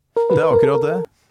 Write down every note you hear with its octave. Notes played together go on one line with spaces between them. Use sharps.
A#4
B4
B4
A#4
A4
A#4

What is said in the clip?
Det er akkurat det.